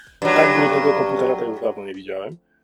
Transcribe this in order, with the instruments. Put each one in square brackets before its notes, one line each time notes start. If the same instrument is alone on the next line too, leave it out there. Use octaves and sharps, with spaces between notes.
[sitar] G2 F#3